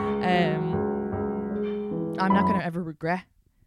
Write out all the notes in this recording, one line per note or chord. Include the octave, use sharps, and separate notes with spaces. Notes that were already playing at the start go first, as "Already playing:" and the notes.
Already playing: C#2 C#6
F#3
C#2
C#2
G#3
E3
F#2 B5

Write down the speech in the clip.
Um i'm not going to ever regret